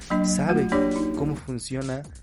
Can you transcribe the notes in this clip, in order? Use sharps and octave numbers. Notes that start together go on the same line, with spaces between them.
F#3 A#3 D4 D#5
A3 F4 F#4
A#3 D4 G4 C#5 D5 D6
D#4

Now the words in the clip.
sabe cómo funciona